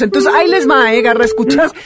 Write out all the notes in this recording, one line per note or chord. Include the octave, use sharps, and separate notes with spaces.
G4
G#4
A#4
A4